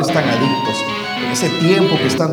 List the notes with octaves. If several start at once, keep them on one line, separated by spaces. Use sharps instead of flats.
F#2
G#3
A#5
C#5
G#3
F#5
B2
E5
E5
E4
F#2